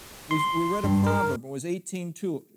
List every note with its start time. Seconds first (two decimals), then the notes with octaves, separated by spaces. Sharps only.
0.31 C6
0.84 G2
1.07 A#4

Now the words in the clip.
We, we read a proverb, it was 18.2.